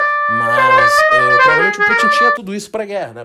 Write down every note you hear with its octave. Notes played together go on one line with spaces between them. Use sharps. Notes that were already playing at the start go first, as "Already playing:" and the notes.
Already playing: D5
D5
C5
C5
D5
D5
D#5
D#5
D5
D5
C5
A#4
G#4
G#4
A#4
D5
D5